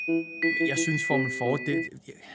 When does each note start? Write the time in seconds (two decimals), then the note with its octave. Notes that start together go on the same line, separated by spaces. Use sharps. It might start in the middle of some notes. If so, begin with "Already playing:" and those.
Already playing: D#7
0.08 E3
0.42 E3 B6
0.60 E3
0.77 E3
1.11 C3
1.45 B2
1.72 E3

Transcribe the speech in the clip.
jeg synes Formel Ford, det, det,